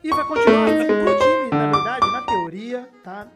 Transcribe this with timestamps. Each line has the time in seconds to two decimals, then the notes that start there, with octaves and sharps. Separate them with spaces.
0.12 C#6
0.36 A#4
0.47 A3
0.67 D#4
0.89 G#3
1.07 C#5
1.21 C5
1.52 D3
1.73 D6
2.02 D6
2.28 A#5